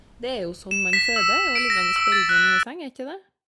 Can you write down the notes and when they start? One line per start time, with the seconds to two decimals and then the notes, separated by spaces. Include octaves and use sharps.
0.71 E7
0.93 B6
1.16 E6
1.55 D7
1.70 A#6
1.96 E6
2.12 A6
2.29 F#6